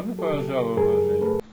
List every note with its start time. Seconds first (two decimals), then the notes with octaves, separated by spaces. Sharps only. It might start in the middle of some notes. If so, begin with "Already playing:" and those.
Already playing: F#3
0.19 G4 A4
0.33 C#3
0.77 F#2 G#4 A#4
1.21 A3 A4 B4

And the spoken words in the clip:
Оно поражало воображение.